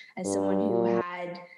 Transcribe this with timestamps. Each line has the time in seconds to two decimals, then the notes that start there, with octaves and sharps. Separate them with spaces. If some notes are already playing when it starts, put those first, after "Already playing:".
0.25 G2
0.70 A#2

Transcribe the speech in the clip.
As someone who had